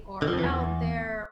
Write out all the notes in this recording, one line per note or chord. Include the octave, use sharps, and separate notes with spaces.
D3
F3
F2
E3
E2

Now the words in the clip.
or out there